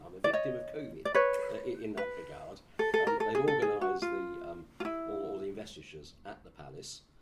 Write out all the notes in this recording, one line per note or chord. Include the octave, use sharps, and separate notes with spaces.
D5
C#5 D#5
D5
B4 C#5
B4
A4
A4
A#4
A4
G#4
A4
G#4
F#4
F4
F4
E4